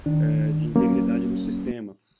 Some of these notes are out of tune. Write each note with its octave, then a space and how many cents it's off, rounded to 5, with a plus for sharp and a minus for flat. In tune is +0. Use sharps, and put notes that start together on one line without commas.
D#3 +0 D4 +0
F#3 +40 A#3 +0 C#4 +0